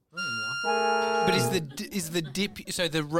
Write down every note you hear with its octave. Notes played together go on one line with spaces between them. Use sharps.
F6
A3 G#4 A#4 G#5